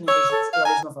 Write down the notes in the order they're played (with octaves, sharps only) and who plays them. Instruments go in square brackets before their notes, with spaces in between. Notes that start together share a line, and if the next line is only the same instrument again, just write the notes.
[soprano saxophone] C#5 [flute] E6
[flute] A4
[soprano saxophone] F5 [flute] F6
[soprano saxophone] G#5 [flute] A#5